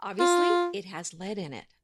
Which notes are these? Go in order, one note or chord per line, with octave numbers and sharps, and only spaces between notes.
F4